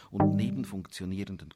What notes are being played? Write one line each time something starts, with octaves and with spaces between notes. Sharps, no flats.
G#2 D#3 G3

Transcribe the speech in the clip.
und neben funktionierenden